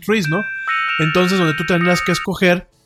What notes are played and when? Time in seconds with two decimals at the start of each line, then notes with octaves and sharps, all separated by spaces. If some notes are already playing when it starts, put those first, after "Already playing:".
0.24 G6 D7 E7
0.68 E6 F#6 A#6 C#7 D#7 F7
0.88 E6 F6 D7 E7 F7
1.01 A6
1.40 G6
1.81 D#6 A#6 C#7